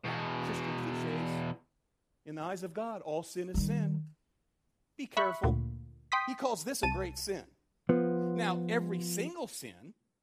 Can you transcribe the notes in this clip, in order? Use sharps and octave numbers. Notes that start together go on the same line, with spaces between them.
E2 B2
D#3 G3
E5 B5 C#6 F#6
D2 A#2
G5 C6 D#6 B6
C2 A5 D#7
F3 B3